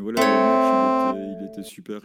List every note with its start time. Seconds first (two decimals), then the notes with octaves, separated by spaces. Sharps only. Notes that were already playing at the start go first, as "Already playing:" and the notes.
0.17 A3 C4 C#5